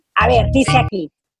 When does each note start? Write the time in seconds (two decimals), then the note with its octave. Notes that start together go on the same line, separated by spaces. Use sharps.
0.21 E2 D#5
0.35 A#1 D#2
0.68 D#2 A#2 D3